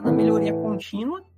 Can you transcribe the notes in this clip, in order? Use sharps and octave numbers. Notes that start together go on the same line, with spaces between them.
A2 E3 B3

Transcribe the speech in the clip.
na melhoria contínua